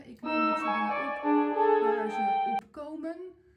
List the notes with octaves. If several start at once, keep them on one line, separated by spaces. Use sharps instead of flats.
D#4 E6
G#5 C#6
D5
D4 G#4
G#4 A4
G5